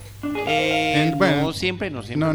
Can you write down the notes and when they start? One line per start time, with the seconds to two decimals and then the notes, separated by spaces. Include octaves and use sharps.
0.23 D4
0.35 G#4
0.47 F5
0.59 C5
0.71 F5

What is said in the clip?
Eh, no siempre, no siempre.